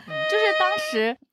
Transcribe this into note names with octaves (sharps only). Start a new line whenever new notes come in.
D#5